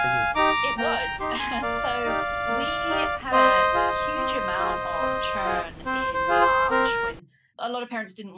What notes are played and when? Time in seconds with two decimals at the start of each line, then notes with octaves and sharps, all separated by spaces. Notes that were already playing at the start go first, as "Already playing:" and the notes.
Already playing: F5 G#5
0.35 D#4 G4 A#5 D6
0.78 A#3 G5 A#5
1.20 D#4 G4 C6
1.29 A#5
1.39 G#5 C6
1.62 A#3 D5 F5
2.05 D#4 G4
2.47 A#3
2.90 D#4 G4
3.32 C4 C5 D#5
3.74 F4 G#4
4.16 C4
4.59 F4 G#4
5.01 C4
5.44 F4 G#4
5.86 C4 C5
6.14 C5
6.28 F4 G#4
6.42 C5
6.71 C4 A#4